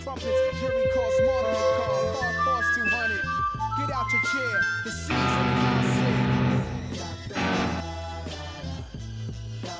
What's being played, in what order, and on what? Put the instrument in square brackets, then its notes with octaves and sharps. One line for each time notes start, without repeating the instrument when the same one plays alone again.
[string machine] C5
[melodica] A3
[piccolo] A6
D6
G#6
E7
G6
D6
A5
E6
C6
C7
F6
G6
[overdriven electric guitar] C2 B2
F#2 A#2